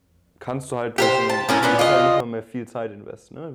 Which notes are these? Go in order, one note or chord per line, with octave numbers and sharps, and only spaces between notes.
G4 A#4 C5
A5
A2 C#4 A#4
A#2 B3 C#4
F4 D#5